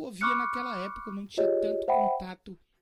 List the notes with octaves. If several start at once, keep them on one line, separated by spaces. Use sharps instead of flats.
B5 C#6 D6 F6 F#6 C#7
F4 G4 G#4 C#5 D#5
C5 E5 F#5 G5 B5